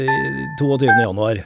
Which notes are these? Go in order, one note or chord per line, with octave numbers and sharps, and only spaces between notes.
A5 A6
G5 G6